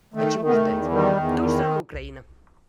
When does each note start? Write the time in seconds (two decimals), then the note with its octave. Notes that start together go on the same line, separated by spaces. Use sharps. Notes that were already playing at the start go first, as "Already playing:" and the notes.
0.14 D#3 A3
0.39 D#3
0.47 B3
0.53 A3
0.65 E2
0.91 D#3 G3
1.17 E2
1.42 D#3